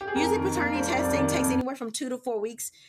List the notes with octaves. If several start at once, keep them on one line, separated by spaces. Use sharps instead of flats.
G4
G#4
F2 A#4
D#3
A#3
G3 C5
D5
F2
D5
D#3
D5
F2